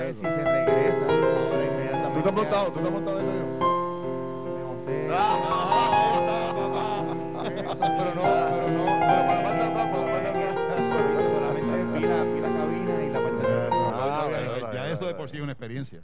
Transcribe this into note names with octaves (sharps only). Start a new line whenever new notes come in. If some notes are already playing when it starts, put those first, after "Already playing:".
E3 E5
E5
C3 G#4
G#4
E3 A#4
C5
A#4
C3 C#5
E3 G#5
C3
E3
C3
F3 C6
C3
F3
C3
G#5
F3 A#5
C#6
C3 A#5
G#5
F3
C3
E3
C3
E3 G5
C3 F5
E3
G#5
F5
C3 G5
F5
E3 E5
G5
C3
E5
F3 G4
A#4
A#2 G4
A#4
G#4
F3 G#4
A#2
F3 G#4
A#2 G4
F3 G#4
A#4
A#2
C5
F3 A#5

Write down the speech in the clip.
Es si se regresa ahora inmediatamente. ¿Tú te has montado, ¿tú te has montado en ese avión? Me monté. Ah, ahí está, papá. pero no, pero no, no. Pero para la parte de atrás, para la parte de atrás. solamente vi la, vi la cabina y la parte de frente. Pero ah, ya eso de por sí es una experiencia.